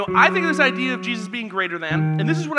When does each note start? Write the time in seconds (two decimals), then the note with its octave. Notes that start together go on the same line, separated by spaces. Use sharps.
0.08 F#3
1.91 D#3